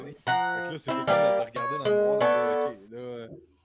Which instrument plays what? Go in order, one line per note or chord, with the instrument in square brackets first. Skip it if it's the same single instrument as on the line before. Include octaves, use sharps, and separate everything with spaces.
[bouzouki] F3 F#5 A#5
C4 E4
G3 A#3 G4 D5
C#5
G#3
B3 A4 C#5 D5